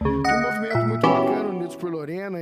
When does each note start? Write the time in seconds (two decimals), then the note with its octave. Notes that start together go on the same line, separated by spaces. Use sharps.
0.01 D2 C#3
0.24 D#5 F#5
0.71 A#2 E5
1.03 E3 B3 C#4 E4 F#4 G4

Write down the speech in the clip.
de um movimento muito bacana, Unidos por Lorena.